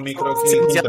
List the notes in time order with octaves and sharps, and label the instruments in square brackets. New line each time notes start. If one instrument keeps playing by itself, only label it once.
[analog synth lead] A#4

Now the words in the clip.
micro que é demasiado